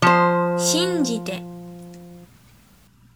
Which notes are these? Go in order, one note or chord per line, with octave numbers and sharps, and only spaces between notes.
F3 C5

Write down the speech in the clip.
信じて。